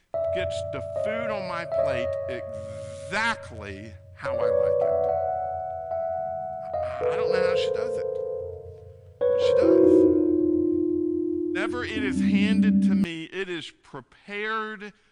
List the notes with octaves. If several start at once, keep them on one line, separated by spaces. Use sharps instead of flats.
D5 E5
C#5 D#5
E5
C#5 D#5
C#5
D5
B4 C#5
E5 F#5
E5 F#5
E5 F#5
D#5 F5
A4 B4
A#4 C5
B4 C#5
A#4 C5
E4 F#4
D#4 F4
C4 D4
G3
G#3
G3